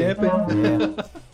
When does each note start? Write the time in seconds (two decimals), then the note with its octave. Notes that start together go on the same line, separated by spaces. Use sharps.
0.18 G#3
0.25 F#3
0.32 G#3
0.40 F3
0.47 G#2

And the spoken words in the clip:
tempo, aí. hein? É.